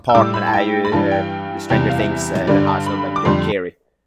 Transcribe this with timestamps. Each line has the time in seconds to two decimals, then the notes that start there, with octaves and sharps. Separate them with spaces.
0.09 E6
0.15 A2 G3 D6
0.34 B5
0.47 A5
0.53 G5
0.85 B5
0.92 G2 E3 G3 A5
1.11 G5
1.70 E2 C3 G3 G5
1.89 F5
1.99 E5
2.47 G2 D3 G3 D5
2.67 A5
2.86 B5
3.16 D6
3.25 F2 D3 G3 C6